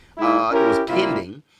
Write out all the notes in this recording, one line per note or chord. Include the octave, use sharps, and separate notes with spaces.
G#3 D#4 E4
C#4 E4 G4 A#4
C3 G3 A#3 E4 F4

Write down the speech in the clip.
It was pending.